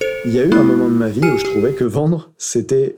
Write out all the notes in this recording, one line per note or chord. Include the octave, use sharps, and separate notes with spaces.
A4 C5 C#7
G#3 A#3 E4 B5 F#6
G4 G#5 F6 C#7 D#7
G4